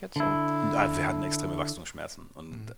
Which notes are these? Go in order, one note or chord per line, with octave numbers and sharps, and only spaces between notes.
D3 E4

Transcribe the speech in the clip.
jetzt so? Ja, wir hatten extreme Wachstumsschmerzen und mhm.